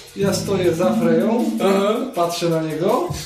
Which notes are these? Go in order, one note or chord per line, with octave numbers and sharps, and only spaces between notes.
A#1 G#2 E3 G#3
A3 A#3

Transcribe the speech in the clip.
Ja stoję za Freją, Aha. patrzę na niego.